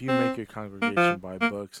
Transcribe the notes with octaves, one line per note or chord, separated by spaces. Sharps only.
C4
A#3
F3
A#3